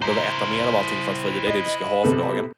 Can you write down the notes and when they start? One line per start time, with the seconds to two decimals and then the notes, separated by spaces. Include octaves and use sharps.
0.02 E4 C5 A#5
1.47 D#5
2.03 C3 B3 A4